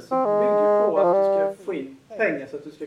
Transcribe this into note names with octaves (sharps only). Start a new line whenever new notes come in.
C4
G#3
G3
F3
G3